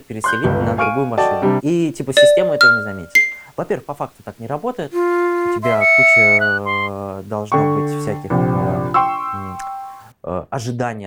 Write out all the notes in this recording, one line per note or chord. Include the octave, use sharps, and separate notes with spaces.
C6 F#6 G6
G1 C#2
F5 G#5 C#6 F6 D7 D#7
F#4 A4 D5 D#5 G5 A5
C3 G3 D4 G4
D5
F6
C7
F4
E5 C6
C#7
F#6
C6
D3 G5 C#6
A#1 C3
G5 C6 C#6 E6